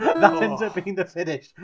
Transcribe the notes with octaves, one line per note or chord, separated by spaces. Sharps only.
A4
E5
E4